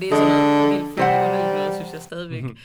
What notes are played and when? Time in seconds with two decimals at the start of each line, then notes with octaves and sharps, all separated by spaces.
0.12 D3 G#3
0.97 C3 G3 C5 F#5